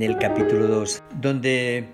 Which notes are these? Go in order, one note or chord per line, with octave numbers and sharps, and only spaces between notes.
F#4
G4
D#4
G#4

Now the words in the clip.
el capítulo 2, donde